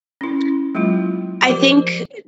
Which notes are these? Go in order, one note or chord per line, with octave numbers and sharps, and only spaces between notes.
C#4 E4
F#3 G#3 A#3 E4 F4
F3 G4 A#4 C5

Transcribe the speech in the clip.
I think,